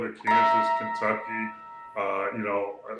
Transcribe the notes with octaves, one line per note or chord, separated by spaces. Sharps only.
E5 A#5